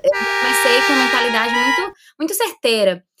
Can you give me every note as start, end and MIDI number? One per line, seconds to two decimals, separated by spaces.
0.14 1.35 67
0.14 1.86 70
0.14 1.86 80
0.14 1.86 82
1.53 1.78 83